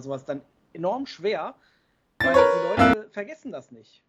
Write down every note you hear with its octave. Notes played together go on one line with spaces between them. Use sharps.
C4 A6
A#4 B4 C#5
C2 F2 A#3 E6 F#6